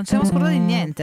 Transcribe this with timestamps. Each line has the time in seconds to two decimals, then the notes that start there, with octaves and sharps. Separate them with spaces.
0.12 G#3
0.22 G3
0.32 F3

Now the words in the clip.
ci siamo scordati niente,